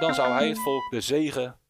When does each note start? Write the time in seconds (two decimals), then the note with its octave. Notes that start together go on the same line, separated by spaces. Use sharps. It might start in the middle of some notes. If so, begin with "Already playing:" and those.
Already playing: F5
0.09 C4
0.25 B3
0.41 A3
0.58 B5